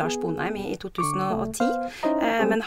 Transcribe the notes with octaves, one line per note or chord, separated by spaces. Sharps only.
B3 G#4
D3 C#6 D6
C2 A3
B3 C5 F5
C#4 D#4 E4 C5 D#5 A#5
G3 G#3 C4 G#4